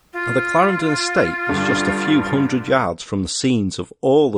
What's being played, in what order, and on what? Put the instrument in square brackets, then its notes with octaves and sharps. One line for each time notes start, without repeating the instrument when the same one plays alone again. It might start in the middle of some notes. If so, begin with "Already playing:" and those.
[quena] F4
[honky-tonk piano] G2 D3